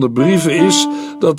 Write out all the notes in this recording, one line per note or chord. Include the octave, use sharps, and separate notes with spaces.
E4
D4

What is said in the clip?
de brieven is dat